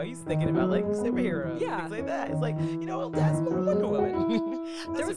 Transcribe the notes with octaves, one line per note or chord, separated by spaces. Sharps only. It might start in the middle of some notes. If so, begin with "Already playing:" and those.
Already playing: E3
D#3
E3
F#3
G#3
G#3
B3
F#3
E3
E3
C#4
D#3
E3
D#3
D#3
E3
F#3
G#3
G#3
F#4
E4
E4
E4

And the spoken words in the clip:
he's thinking about like superheroes, yeah, things like that. It's like, you know, that's more Wonder Woman. there was